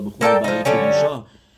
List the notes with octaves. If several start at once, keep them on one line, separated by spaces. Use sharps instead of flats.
A#3 A4 D5 G5
F3 D#4
D3 F#3 G3 C#4